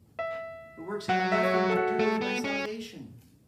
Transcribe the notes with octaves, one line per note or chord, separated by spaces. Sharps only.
E5
F#3 F#5
F#5
E5
C#5
F#4
A4
F#4
A3 A4
B3
C#4